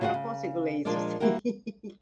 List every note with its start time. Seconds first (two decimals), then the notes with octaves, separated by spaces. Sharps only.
0.01 C#3 F4 F#4 G#4 F#5
0.14 C#3
0.85 A#2 F3 G#3 D4 A#4 D5
1.20 E3 F#3 A#3 F#4 G4 A#4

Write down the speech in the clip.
Eu não consigo ler isso assim.